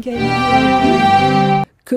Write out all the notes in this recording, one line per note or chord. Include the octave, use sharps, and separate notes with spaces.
E2 B2 B3 D4 G4 G5
E2 C3 G3 C4
G1 G2 E3 A3 G4 G5
G2 D3 G3 C4